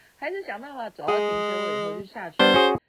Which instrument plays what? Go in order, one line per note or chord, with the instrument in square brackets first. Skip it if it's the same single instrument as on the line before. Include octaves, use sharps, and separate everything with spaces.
[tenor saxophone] G#3 [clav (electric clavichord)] G#4
[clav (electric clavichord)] G3 B3 D4 [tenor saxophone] C5
[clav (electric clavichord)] C#4 F#4 G#4